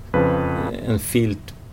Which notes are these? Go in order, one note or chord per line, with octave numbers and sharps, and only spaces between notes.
F2 C#3 F3 B4